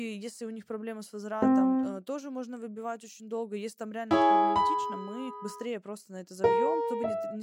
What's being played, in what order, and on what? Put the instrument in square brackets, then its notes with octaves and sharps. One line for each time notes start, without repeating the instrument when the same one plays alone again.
[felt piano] C4
[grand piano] E4 C#5 [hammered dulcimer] G#4
[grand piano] B5
[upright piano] A#4
E5